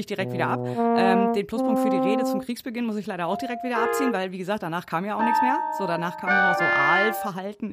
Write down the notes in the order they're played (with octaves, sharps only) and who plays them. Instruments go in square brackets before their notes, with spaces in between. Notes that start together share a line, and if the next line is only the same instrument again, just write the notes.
[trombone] B2
A#3
C4
[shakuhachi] F5
[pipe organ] F4 G#4 [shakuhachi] A#4
[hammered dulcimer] D#4 A5
[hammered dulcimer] D5 G5 [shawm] F#5
[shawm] F4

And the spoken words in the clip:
ich direkt wieder ab. Ähm, den Pluspunkt für die Rede zum Kriegsbeginn muss ich leider auch direkt wieder abziehen, weil wie gesagt, danach kam ja auch nichts mehr. So, danach kam nur noch so Aalverhalten,